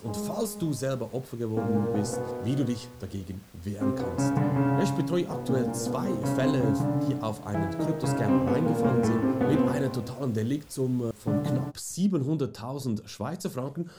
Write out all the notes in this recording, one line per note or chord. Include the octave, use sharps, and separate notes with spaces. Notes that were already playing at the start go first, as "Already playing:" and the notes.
G#3
A#2 A#3
A#2 A#3
B2 B3
B2 B3
C3 C4
B2 B3
C#3 C#4
D3 D4
C#3 C#4
B2 B3
A#2 A#3
A#2 A#3
B2 B3
C3 C4
C#3 C#4
C3 C4
C#3 C#4
D3 D4
E3 E4
D#3 D#4
C#3 C#4
C3 C4
B2 B3
A#2 A#3
A#2 A#3
A2 A3
C3 C4
B2 B3
C4
B2 B3
D3 D4
D3 D4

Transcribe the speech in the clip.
und falls du selber Opfer geworden bist, wie du dich dagegen wehren kannst. Ja, ich betreue aktuell zwei Fälle, die auf einen Kryptoscam reingefallen sind, mit einer totalen Deliktsumme von knapp 700.000 Schweizer Franken.